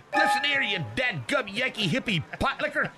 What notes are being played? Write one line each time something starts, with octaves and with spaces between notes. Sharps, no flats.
D5 G5 G#5 D#6 G#6 A6